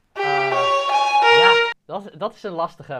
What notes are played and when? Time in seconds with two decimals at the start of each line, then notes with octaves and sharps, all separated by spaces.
0.18 G4
0.55 C#5
0.92 G#5
1.23 A#4